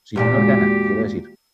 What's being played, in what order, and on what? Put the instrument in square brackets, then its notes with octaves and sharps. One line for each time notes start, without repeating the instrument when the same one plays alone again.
[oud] E2 A#2 D4 [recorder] G4
[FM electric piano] G#3 F#4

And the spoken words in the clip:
Si Junior gana, quiero decir,